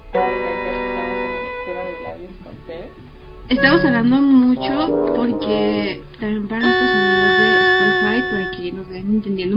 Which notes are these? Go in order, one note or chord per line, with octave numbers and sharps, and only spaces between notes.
B2 F#3 G3 B3 F#4 B4 A#5
D3 F#3 C#5
C3 G3
E2 D4 G4 A#4
G#2
F#4 A6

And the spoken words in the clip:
recalcar que estamos en la lectura de labios con. Estamos hablando mucho porque también para nuestros amigos de Spotify, para que nos vayan entendiendo